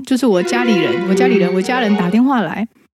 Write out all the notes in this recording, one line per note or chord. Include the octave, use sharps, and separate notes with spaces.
F4 F#4 B4 F5 B5
F#3 G4 C#7
G#4 A#4 C#5 F#5